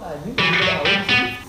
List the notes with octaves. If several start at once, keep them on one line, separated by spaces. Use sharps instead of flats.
E3
F#3
G3
B3